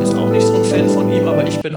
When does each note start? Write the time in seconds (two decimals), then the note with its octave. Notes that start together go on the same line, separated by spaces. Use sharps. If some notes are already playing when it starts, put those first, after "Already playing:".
Already playing: A2 G3 B3
0.11 B4
0.21 B4
0.31 A4
0.71 A2 G3 B3 D4
1.11 B4
1.32 D5